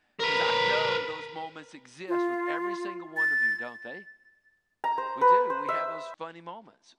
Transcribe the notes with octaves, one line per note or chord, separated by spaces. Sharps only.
A#4 B4
F4
A6
A#5
C5
B4
C5
E5